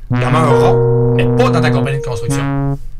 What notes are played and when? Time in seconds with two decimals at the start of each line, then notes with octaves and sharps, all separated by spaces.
0.11 B2
0.50 A#4
2.28 C#3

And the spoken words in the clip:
demeure rond, mais pas dans ta compagnie de construction.